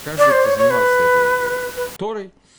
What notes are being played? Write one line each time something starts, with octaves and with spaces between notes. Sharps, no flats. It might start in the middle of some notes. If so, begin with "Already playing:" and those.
D5
C5
C#5
C#5
B4
B4